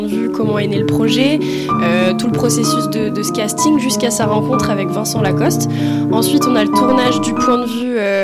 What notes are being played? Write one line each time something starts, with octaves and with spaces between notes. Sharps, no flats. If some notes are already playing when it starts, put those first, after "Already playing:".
Already playing: D4
F#3
D3
D3
B3
F#3
D2 D6
F3
D3
D#4 D#6
B3
F3
D2 B5
G#3
D3
G#3 D6
F3
D3
A#2
D4
F#3
D4 D6
G#3 B5
D6
B5
D#3 D6
B3 D#6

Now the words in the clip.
de vue comment est né le projet, tout le processus de, ce casting jusqu'à sa rencontre avec Vincent Lacoste. Ensuite, on a le tournage du point de vue